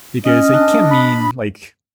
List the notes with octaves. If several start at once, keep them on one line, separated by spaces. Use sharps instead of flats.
C#4 D#5
D4
B5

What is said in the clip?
because it can mean like,